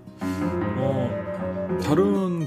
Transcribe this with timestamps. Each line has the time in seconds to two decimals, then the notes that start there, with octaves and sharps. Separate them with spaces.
0.21 F#2 C#4
0.36 D4
0.42 F2
0.51 F4
0.61 G#2
0.81 C#5
0.96 D5
1.10 D5
1.26 D5
1.40 F#2 C#5
1.55 D5
1.69 F2 F#4
1.84 D4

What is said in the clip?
어, 다른